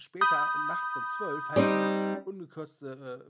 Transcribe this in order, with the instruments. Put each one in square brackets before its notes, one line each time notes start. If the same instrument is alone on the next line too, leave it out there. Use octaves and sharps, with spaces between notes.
[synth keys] B5 D#6 G6
[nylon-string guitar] G3 C4 D#4